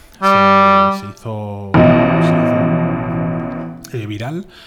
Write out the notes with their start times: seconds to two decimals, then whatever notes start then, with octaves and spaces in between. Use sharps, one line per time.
0.23 G3
1.74 A1 B2 F3 D#5